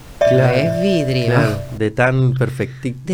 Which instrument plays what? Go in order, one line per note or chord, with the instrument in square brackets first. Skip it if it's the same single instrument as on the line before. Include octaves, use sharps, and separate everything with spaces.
[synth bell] D5 E5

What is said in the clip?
pero Claro, es vidrio. Claro, de tan perfectito.